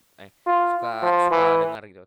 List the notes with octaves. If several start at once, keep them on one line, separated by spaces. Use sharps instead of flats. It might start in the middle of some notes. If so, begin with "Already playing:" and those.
F4
F3
E3